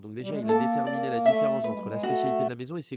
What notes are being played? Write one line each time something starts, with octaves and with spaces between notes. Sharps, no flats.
G3
G#3
A3
A#3 A4
A#3 D5
A3 E5
A3 B4
G#3
G3
G#3
A3 F#4